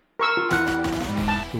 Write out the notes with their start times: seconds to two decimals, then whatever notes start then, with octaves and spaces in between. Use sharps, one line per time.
0.19 A#4 C#6 E6
0.37 F4
0.51 E2 E3 F#5
1.09 G#2
1.28 A5